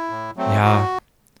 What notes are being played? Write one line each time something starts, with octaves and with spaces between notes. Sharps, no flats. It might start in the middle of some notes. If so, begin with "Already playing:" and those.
Already playing: E4
A2
F#3 A3 C4
A2 F#4